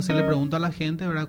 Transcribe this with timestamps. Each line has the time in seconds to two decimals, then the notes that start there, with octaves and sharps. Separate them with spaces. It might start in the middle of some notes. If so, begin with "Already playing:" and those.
Already playing: F#3
0.10 C#4 A#4 D#5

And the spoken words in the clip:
Se le pregunta a la gente, ¿verdad?